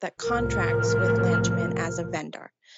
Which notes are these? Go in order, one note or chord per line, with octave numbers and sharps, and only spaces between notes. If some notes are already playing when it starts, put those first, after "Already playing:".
C2 A2 F3 A#4